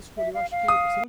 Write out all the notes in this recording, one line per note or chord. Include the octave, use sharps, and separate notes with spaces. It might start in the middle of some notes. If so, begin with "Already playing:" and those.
E5
F5
F5
D#6